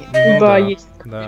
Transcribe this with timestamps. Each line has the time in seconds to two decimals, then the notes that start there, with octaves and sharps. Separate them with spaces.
0.14 D#5